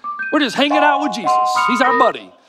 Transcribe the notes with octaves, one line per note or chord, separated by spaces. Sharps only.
D6
G6 D#7
D#5 F5 F#5 G#5 C6 C#6
D#5 F#5 C6
B5 C6 D#6 F6 C#7 F7
A#4 B5 D#6 A#6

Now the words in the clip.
We're just hanging out with Jesus. He's our buddy.